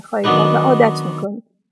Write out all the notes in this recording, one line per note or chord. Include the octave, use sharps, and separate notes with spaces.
D#3 F#3 B3 D4 D#4 B4